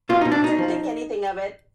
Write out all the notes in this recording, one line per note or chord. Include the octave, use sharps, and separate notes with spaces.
B2 F4
B2 D#4
D4
B2 D#4
F3